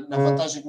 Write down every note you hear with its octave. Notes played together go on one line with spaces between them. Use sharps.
C#3